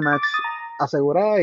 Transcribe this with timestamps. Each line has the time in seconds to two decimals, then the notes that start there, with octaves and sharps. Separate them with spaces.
0.02 A6
0.13 D6
0.23 A6
0.34 D#6
0.44 A#5